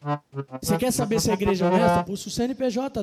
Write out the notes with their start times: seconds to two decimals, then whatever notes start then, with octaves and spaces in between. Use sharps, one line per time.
0.04 D3
0.35 C#3
0.51 C3
0.67 E3
0.98 D3
1.14 E3
1.29 F#3
1.45 F#3
1.60 F3
1.68 F#3
1.77 F3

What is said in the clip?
Você quer saber se a igreja é honesta? Puxa o CNPJ